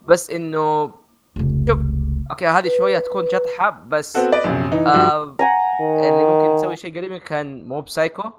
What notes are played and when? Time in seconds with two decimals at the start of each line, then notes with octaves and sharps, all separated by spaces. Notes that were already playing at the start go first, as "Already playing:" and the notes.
1.36 F1 C#2
2.65 B4
4.14 B3 C4 F#4 A4
4.32 B4 D5 D#5
4.44 A#1 F#2 C3
4.72 E3 D#4
4.93 G2 F3 G3 F#4
5.39 F#5 G#5 A#5
5.80 D#3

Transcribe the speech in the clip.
بس إنه شوف أوكي هذه شوية تكون شطحة بس آه اللي ممكن تسوي شيء قريب كان موب سايكو